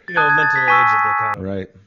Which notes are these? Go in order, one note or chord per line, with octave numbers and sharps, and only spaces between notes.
A6
A5 D#6 F#6 G#6
G#6
A6
G#6 B6
G#5 C#6 E6 B6 D#7